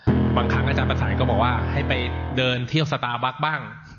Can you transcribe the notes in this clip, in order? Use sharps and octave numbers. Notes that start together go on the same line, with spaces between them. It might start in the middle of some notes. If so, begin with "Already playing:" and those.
E2 B2 G#3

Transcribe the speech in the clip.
บางครั้งอาจารย์ประสานก็บอกว่าให้ไปเดินเที่ยวสตาร์บัคบ้าง